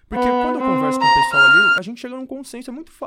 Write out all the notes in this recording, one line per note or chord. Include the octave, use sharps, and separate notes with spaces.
B3
C4
A#5
F6